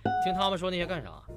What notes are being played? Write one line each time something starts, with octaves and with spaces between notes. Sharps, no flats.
F#5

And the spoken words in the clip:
听他们说那些干啥？